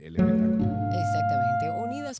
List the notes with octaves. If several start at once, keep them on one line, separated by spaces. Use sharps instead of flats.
G2 F#3 A3
G#2 B2 D4 F5